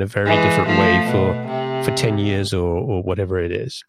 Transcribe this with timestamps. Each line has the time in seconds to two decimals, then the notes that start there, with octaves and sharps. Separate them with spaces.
0.26 E3 G#3
0.66 F3 A3
1.07 B2
1.47 C3